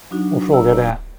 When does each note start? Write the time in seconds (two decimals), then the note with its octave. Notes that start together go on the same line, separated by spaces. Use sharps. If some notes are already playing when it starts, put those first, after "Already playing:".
0.11 F#3 D4 D#4 F#4
0.52 D5 A#5 E6